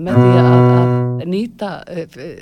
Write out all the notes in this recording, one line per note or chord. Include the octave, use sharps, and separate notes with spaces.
B2